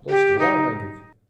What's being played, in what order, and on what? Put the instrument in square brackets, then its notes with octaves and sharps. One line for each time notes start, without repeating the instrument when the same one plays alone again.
[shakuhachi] G4
D#4